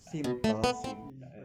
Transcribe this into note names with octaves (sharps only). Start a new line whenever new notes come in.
B2
A3
B3
C4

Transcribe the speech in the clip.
simple, Simpel.